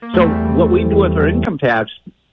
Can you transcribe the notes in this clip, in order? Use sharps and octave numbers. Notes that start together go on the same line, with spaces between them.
A#3
E2 E3 G3 A3 C4
E2 E3 G3